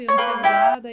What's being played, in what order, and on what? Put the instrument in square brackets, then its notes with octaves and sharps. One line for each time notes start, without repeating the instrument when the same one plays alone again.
[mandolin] C#5
A#3 B4
E4 G4